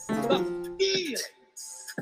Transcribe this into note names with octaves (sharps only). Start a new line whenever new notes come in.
A3
C#3
A#3
F#3
F3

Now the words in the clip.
the feeling